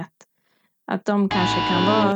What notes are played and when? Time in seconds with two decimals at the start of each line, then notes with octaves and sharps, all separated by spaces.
1.32 A1 D#4 F#4 G#4 B4
1.67 A2 G#3 C#4